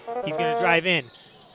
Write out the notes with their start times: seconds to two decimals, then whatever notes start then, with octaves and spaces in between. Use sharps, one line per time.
0.08 A#3
0.15 B3
0.23 G3
0.30 D#3
0.38 A#3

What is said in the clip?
He's going to drive in.